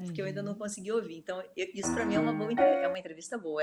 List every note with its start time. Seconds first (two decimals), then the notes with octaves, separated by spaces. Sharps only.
1.83 E2
2.13 D#3 C#7
2.57 C#4 F4 F#5 A#6